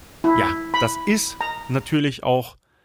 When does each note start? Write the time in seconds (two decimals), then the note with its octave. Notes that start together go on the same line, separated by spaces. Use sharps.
0.24 E4
0.74 B5
1.41 A#5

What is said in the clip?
ja, das ist natürlich auch